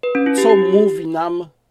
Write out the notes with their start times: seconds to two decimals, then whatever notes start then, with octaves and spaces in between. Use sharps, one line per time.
0.03 B4
0.15 C#4
0.26 E4
0.38 G4
0.49 G4